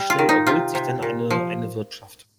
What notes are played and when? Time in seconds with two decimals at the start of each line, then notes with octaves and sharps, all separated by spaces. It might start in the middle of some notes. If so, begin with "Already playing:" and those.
Already playing: G3
0.10 F4
0.19 D#3
0.29 D#4
0.47 C3 F4
0.75 C3
1.02 A#2
1.30 F3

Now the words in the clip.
schnell erholt sich denn eine, eine Wirtschaft?